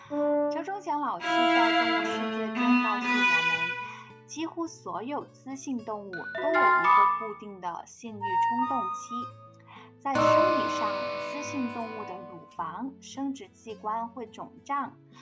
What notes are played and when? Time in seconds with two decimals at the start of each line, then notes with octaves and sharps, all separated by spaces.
0.12 D4
1.21 E4 F5
2.02 A3
2.55 B3
3.04 B4
6.13 F#6
6.35 F#4 E5
6.54 G5 G#5 C6 F6 A6 C7
6.67 A6
6.84 B5 D6 D#6 C#7
8.21 A#5
8.61 D#6
10.15 B3 D#4 G4 D5 C6 C#6 E6 F#6